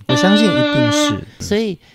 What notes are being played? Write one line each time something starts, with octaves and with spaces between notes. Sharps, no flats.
D4